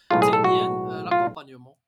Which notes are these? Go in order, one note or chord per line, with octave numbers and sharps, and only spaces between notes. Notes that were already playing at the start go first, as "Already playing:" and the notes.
B1 A2 G#3 F4
G#4
A4
F#4
F4